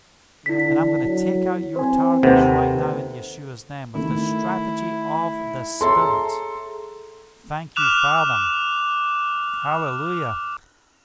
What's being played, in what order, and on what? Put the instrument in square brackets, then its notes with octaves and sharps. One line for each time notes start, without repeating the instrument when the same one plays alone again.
[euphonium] D3 [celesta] E4 B6
[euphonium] F#3
[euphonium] C4 [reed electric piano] C5 G#5
[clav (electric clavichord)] D#2 C3 [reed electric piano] A4 B4 C5 [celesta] F#5
[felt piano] D#3 A3 [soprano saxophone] E4
[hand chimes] G#4 A#5 [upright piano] A4 C6 [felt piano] C#5 E5
[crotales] D6 F6 F#6 E7 F7